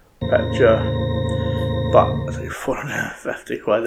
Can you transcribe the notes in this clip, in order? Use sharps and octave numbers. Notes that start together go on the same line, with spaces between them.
E2 A2 C#3 A#3 C5 A#6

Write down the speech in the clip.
picture, but it's like 450 quid.